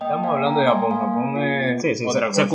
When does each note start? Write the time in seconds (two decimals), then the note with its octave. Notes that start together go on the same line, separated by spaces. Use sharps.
0.01 A#3 D#5 G5
0.23 A#3 F5 G#5
0.46 A#3 G5 A#5
0.68 A#3 G#5 C6
0.91 A#3 F5 G#5
1.14 A#3
1.36 F4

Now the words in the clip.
Estamos hablando de Japón. Japón es Sí, sí, otra se, se cosa.